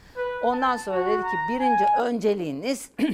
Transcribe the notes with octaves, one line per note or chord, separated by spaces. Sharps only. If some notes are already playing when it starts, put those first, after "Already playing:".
B4
A5
F#4
A#5
G#5